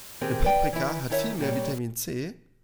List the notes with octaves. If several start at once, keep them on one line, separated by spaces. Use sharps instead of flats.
D#3 C4 G4 G#4
B4 D5 G5
E3 E4
D#3 C#4 E4 C#5 E5
A#2 G3 C#4